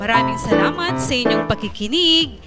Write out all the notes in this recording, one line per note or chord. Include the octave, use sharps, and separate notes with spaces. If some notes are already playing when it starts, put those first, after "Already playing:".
C3 B5
E3 A3 D4
C3
E3 A3 D4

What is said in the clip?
Maraming salamat sa inyong pakikinig.